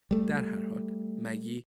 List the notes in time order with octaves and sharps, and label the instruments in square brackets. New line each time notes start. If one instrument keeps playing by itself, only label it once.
[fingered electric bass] G3 A3